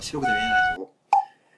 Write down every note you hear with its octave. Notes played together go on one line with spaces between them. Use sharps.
F#5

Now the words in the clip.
白くて見えないぞ。